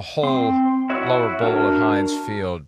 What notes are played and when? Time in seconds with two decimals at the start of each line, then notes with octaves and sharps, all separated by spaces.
0.23 C4 C6
0.89 E4 F#4 C#5 E5
1.41 D4 F#4 A#4